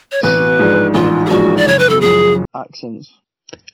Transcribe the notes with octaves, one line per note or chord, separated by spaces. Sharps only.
C#5
A1 B4
G#2 F3 G#3 D4
A1 F4
G#4
G#2 F3 G#3 D4 F#4
D5
F#1 C#5
B4
A4
F#2 F3 G#3 G#4